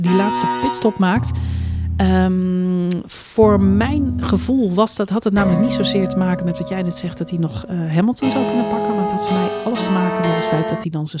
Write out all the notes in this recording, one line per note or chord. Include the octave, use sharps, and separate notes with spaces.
B2 A#5
E2 A#2 G3 C4
E2 G2 B2 B3
C#2 C3 B3 C#5 D#5
G#2 E3 A3 G#4
G3 A3 B3
F#3 A3 D#4 E4
G3 F4 A#4